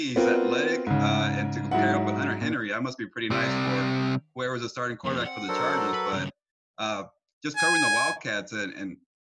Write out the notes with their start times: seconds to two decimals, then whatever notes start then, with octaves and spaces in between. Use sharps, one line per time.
0.16 B3 C4 F4 F#4 A#4
0.87 G#2 C#3
1.71 G#2 F#3 E4 F#5
2.41 A#2
3.31 C3 G3
5.04 F2 A#3
5.25 C4 F#5
5.48 F#3 D4 A4 A#4 C5
5.93 A#4 B4
6.13 G2 C#3
7.56 G#5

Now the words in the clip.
He's athletic, uh, and to pair up with Hunter Henry, that must be pretty nice for whoever's the starting quarterback for the Chargers. But uh, just covering the Wildcats and, and